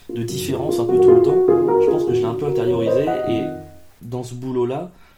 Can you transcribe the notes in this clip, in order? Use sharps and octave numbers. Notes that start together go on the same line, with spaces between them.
F4
F#2 D#3 F#4
F4 G#4
F4 G#4
F#2 D#3 F#4
F#4
F4 G#4
F#4
F2 D#3 F4 G#4
F#4 A#4
F4 G#4
F2 D#3 F#4
F#4
F#4 A#4
F2 D#3 A#4 C#5
C#5
C5 D#5
D#5 F#5
F2 D#3